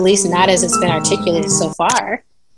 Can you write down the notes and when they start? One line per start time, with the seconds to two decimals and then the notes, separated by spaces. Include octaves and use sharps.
0.09 G3
0.25 B2
0.41 C#2
0.56 A#3
0.72 G#3 E6
0.88 D#3
1.03 G#2
1.19 G#2
1.35 G3
1.51 D#3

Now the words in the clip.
least not as it's been articulated so far.